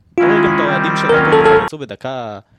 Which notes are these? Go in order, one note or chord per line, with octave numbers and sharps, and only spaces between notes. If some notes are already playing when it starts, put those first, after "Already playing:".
D#3 G#3 C#4 E4 F4
D#3 G3 C4
D#3 F#3 A#3 C#4 F4 A#4
A4
A4